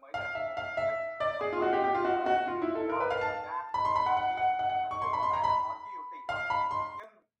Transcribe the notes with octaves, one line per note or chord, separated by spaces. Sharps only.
F5
E5
F5
E5
D5
G#4
F4
F#4
G4
G4
F4
F#4
F#4
F4
E4
A4
A#4
B4
F5
A5
B5
C6
B5
F#5
F#5
F#5
F#5
F#5
C#6
C6
B5
C6
A#5
B5
F5
B5
C6